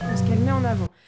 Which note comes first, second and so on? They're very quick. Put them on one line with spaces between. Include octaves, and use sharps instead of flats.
F3 B2 F#3 G2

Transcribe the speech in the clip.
pour ce qu'elle met en avant.